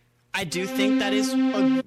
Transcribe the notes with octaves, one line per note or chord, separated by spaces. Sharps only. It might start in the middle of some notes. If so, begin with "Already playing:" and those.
C4
C4